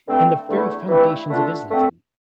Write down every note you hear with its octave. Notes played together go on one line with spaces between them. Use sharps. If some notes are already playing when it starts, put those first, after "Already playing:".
G2 D3 A3 C4
E2 D3 A3 E4
G2 E3 A3 C4 E4
D3 A3 D4 F4
D3 A3 C4